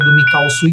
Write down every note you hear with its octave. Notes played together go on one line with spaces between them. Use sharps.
F#6
D7 F7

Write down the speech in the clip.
do Mikao Sui,